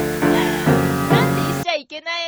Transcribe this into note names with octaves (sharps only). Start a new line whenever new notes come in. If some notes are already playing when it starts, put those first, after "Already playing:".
Already playing: D2 D3 F3 A3
D2 D3 F3 A3
F2 C#3 F#3 A#3
F2 C#3 F#3 A#3